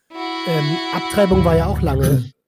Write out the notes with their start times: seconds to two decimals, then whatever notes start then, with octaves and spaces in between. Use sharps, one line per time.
0.12 E4 F#4
1.31 D1 G2 G3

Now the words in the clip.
ähm, Abtreibung war ja auch lange,